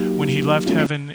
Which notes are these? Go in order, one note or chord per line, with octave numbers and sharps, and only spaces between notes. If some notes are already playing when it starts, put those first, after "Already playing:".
Already playing: F#3 A#3 D#4 G4
F#3 A3 C#4 F4